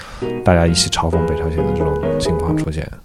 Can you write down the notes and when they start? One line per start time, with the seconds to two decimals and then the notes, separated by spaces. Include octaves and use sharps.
0.22 B2 G#3 D#4 F#4 A#4
0.68 F#2 F3 G#3
1.12 F2 F3 A#3 G#4 B4
1.58 A#2 F#3 B3 F4 G#4 B4
1.80 G#4 B4
2.03 D#3 G#3 B3 D#4 A#4 C#5
2.25 G#4 B4
2.48 D#3 D#4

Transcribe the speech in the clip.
大家一起嘲讽北朝鲜的这种情况出现。